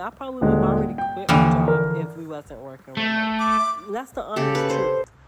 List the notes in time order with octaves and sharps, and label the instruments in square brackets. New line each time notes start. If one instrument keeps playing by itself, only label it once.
[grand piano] D#1 D3 G#3
G5
[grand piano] D#2 [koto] D3 E3 F3
[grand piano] A#4
[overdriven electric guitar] A3
[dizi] D6
[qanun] C#3 G4 A4
B4
C5